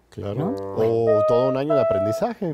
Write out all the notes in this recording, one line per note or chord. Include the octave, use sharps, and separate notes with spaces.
G2
D#5
E5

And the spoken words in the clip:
Claro. O todo un año de aprendizaje.